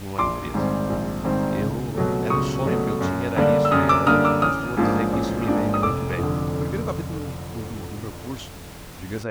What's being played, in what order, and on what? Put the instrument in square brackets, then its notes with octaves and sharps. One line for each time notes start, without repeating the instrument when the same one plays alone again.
[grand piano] A#1 C6 D6
G#2 D#3 G3 C4
A#1
G#2 D#3 G3 C4
C#2
B2 F#3 A3
C#2 C#6 D#6
B2 F#3 A3
F#2
D3 G3 A#3 D4
E6
F#2 D#6 F6
D6 E6
D3 G3 A#3 D4 D#6 F6
D6 E6
A1 D#6 F6
G#2 F3 A#3 D4
A1
G#2 F3 A#3 D4
D#6
F1 D6 E6
F2 D3